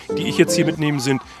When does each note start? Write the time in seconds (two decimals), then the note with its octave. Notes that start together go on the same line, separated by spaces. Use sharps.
0.09 G2 A4
0.48 E3 C5